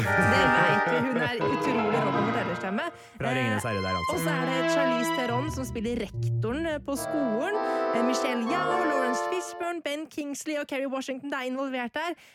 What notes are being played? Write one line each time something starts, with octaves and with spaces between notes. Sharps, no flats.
D4 G4 G#4 A#4 D5 D#5
B1 D#3 G#4 B4 B5 E7
G#1 D2 B3 E4 A4 E7
E5 F5 G#5 A#5 E6
G#2 C#3 G#3 A#3 G5 B5
F2 A#2 D#6 G6 B6
C6
E3
E4
B5
B2
D#2
C2
E1
A#2
C2
A2 D#3 A#3 E4
B3 C4 E4 G4 A4
D#2 A#3 C4 C#6
F4 A4 D5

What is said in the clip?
Det veit vi. Hun er utrolig rå på fortellerstemme. Fra Eh, Ringenes herre der, og altså. så er det Charlize Theron som spiller rektoren eh, på skolen. Eh, Michelle Yao, Lawrence Fishburne, Ben Kingsley og Kerry Washington det er involvert der.